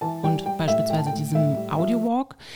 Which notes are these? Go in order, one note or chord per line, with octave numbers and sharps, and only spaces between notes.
E3 A5
G3 G5
G3 G5
A2 E5
A2 G5
A5
G5
A2
A2 E5
G3
F3 E5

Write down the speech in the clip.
und beispielsweise diesem Audiowalk?